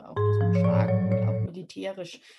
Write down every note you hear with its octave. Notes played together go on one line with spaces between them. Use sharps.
G#2 G#4
F3
C#5
A2 D5
F#3 C#5
A2 C#5